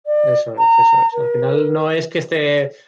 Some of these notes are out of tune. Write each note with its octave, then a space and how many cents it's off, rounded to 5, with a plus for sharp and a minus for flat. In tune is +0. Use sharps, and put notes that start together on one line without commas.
D5 +30
A#5 -30
A#4 +40